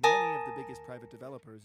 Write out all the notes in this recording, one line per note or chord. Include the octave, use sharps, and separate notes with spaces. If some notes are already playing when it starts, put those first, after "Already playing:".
A#4 G#5 A5 D#6